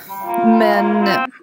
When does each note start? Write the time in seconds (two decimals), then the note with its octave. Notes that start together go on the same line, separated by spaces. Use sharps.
0.09 G3
0.26 A#3 F4
0.51 G3
0.75 A#3
0.99 C4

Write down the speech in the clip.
Men,